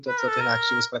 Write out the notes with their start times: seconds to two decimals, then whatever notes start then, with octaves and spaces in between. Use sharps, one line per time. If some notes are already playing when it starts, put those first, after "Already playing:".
0.08 B4
0.19 A#4
0.29 A4
0.41 A#4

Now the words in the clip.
tantas alternativas para